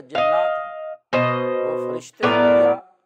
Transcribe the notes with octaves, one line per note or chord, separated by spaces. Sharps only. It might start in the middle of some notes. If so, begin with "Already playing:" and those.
D#5 F5
B2 C5 D#5
A2 B3 A#4 D5